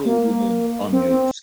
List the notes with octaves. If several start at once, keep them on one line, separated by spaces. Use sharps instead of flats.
A#3
C4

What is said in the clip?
olduğunu onun anlıyoruz.